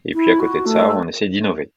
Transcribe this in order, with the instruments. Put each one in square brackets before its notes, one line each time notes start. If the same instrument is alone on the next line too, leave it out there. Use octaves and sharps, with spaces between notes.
[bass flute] E4
F#4
A3